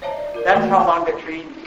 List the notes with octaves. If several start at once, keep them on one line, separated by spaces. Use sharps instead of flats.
C5 C#5 D#5 E5 A5 A#5
D5
F4 A#4 D5
E3 A3 A#3 F#4 G#4 B4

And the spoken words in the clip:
That's how long the trees,